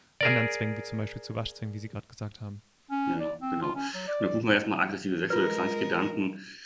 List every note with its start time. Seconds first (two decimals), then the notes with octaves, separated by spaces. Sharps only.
0.21 G#4 A#4 D5
2.91 C#4
3.20 D5
3.42 C4
3.62 F4
3.75 C#4
3.95 F#3
4.08 D5
5.30 G#3 F4 A#4 B4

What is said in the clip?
anderen Zwängen, wie zum Beispiel zu Waschzwängen, wie Sie gerade gesagt haben? Ja, genau. Und dann gucken wir erstmal aggressive sexuelle Zwangsgedanken,